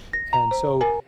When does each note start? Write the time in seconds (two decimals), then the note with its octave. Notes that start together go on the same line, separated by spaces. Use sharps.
0.13 A#6
0.33 A#5
0.51 C5
0.81 A#4 G#5